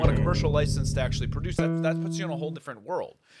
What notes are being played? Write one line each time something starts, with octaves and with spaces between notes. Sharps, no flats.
D1 G1 G2
E3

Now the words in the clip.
want a mm-hmm. commercial license to actually produce that that puts you in a whole different world